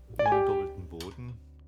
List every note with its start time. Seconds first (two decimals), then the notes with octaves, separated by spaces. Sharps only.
0.19 D5
0.26 G#5
0.32 G4